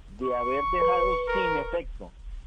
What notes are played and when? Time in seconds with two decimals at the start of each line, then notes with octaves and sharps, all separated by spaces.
0.24 C#6
0.82 B4
1.27 A#4